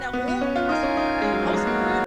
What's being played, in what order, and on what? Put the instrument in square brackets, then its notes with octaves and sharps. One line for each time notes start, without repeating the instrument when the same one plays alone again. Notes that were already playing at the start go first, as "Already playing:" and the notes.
Already playing: [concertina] F#4 B4 F#5
[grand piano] B3
B3
C#4
F4
[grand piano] D#4 [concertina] F4 A#4 F5 G#5
[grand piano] C#4
D#4
G#3
F#3
F3
F#3
[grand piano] G#3 [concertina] B3 D#4 F#4 C#5 F5
[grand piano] A#3
F#3